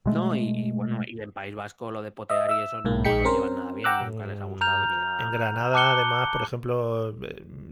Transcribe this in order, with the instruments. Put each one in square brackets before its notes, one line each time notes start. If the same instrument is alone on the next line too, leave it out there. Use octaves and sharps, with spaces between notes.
[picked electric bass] B2 G#3 A3
[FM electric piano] D#5 E5
E5 E6
B1 G#2 A#3
A#1 G#3 D#4 G5 B6 C#7
C4 C#4 A#4 C5
F#5 G5 A#5 D6 E6 F#6
[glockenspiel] A#5 F6 G6 F7
A5 D6 F#6 C#7 G7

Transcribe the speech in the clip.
No, y, y bueno, y en País Vasco lo de potear y eso no lo llevan nada bien, nunca les ha gustado ni Mm, nada. En Granada, además, por ejemplo, eh,